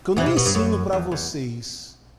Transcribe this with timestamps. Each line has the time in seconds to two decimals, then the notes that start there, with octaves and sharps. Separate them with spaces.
0.17 E2 E3
0.26 C3
0.37 B2
0.46 G2
0.55 F#2
0.93 E2
1.12 E2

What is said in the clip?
Quando eu ensino para vocês